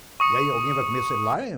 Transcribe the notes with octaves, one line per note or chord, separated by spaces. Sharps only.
C#6 D#6 C#7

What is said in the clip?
E aí alguém vai comer o celular?